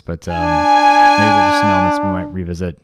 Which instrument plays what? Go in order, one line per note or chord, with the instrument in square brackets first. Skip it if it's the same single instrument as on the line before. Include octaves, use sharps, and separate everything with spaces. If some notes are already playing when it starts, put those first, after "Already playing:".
[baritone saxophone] D4 [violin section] G#5